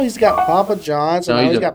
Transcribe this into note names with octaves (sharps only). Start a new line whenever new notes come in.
D#5
D6
C#6
F#5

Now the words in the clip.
He's got Papa John's, and No, now he he's doesn't.